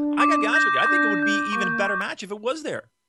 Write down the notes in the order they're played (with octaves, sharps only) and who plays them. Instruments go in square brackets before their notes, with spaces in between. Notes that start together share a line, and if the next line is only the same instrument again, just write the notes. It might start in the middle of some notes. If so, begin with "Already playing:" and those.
Already playing: [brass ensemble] D4
[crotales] D6
G6 A#6
[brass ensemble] D4 [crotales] D6
[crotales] G6 A#6
[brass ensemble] A#3 [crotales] C#6
[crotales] G6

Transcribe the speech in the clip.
I gotta be honest with you. I think it would be even a better match if it was there.